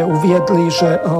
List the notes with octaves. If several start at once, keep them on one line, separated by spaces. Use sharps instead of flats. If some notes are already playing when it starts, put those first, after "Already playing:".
Already playing: F5 G5
A#4
C5
A#4
C5
F5
D#5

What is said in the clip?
uviedli, že